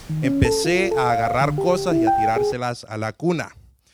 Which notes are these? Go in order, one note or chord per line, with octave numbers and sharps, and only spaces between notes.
D#3
C#4
A4
F4
A4
F5
D3
G4
E4
G5
G#4